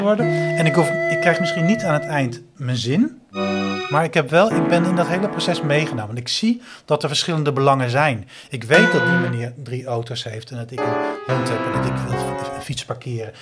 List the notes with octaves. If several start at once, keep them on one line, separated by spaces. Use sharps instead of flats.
D#3 F4 E5
G2 G3 F#4 D#6
D3 E3 A3 B3 C#4 E4
F3 B4
A2 F#3 D4 G4 G#4
A2 C3 F3 B3 E4
C2
C#3 F#4 C5